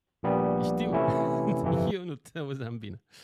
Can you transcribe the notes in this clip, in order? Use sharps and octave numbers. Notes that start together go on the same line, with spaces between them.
A#1 A#2 G3 B3
C3 E3 A3 C#4 E4
G1 F2 C3 E3